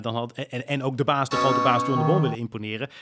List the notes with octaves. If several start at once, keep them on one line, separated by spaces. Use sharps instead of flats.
B2 C#4 A5 C#6
D#3